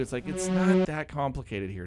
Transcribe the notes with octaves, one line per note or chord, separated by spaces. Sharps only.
F#3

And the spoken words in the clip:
It's like it's not that complicated here.